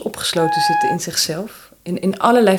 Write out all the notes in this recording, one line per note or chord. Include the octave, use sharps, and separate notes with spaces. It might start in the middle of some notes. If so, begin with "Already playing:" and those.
G#5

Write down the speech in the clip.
opgesloten zitten in zichzelf. In, in allerlei